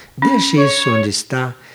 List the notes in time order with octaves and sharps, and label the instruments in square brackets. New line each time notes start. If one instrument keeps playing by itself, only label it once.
[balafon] C#4
[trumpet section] C#5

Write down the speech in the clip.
deixe isso onde está,